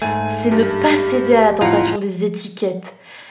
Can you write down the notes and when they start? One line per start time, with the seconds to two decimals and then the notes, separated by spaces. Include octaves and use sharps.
0.02 G#2 A3 G#5
0.51 G2 G4
1.61 F2 A2 F3 F4 F5 F#5 A#5